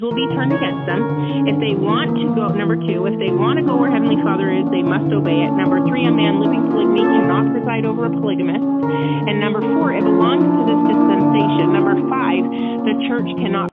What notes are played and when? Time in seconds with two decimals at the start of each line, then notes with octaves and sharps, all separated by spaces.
0.11 E3 A#4
0.30 C#3
0.50 C#4 C#5
0.70 C#3
0.90 D3 A#4
1.10 D3
1.30 C#4
1.49 D3
1.70 E3
1.89 A#3
2.09 A#3
2.28 E3
2.48 E3
2.68 E3
2.88 A3
3.08 A3
3.27 C#3 F4
3.47 C#3
3.61 D4
3.67 F3 C#4
3.88 C#4
4.06 E3 D4
4.27 A#3
4.46 C#4
4.67 C#4
4.86 D3 E4
5.06 D3
5.25 A3 D4
5.46 C#4
5.66 E3 C#4
5.86 E3
6.04 E3 D4
6.24 C#4
6.45 C#4 E4
6.64 A#3
6.71 F4
6.85 A#3
6.98 A4
7.04 C#4
7.24 C#3
7.43 A3
7.63 C#3
7.84 E3
8.04 C#4
8.23 C#4
8.42 C#4
8.62 C#4
8.83 D3 A#4
9.02 D3
9.22 A3
9.42 A3
9.62 C#4 A#4
9.81 F3
10.01 C#4 F4
10.21 F3 E4
10.41 F3 D4
10.60 A#3
10.67 D4
10.81 A#3 E4
10.93 D4
11.01 A#3
11.20 D3 D4
11.40 D3 E4
11.59 D3 F4
11.79 C#4 G4
12.00 A#3
12.19 C#4
12.38 A#3
12.58 A#3
12.78 C#4
12.98 C#4
13.19 F3
13.38 F3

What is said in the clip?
will be turned against them. If they want to go, number two, if they want to go where Heavenly Father is, they must obey it. Number three, a man living polygamy cannot preside over a polygamist. And number four, it belongs to this dispensation. Number five, the church cannot